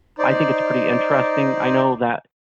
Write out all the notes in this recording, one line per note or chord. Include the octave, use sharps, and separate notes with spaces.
D#4 C5 D5